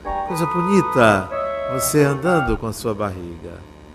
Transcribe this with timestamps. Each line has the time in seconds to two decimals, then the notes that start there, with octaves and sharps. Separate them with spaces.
0.05 G2 G3 G5 G#5 A#5 C#6
0.28 A4 B4 A#5 B5 D#6
1.31 C#5 D#5 E5
1.97 D#2 A3
2.25 D4 F5 G5 C#6 F6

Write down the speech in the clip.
Coisa bonita você andando com a sua barriga.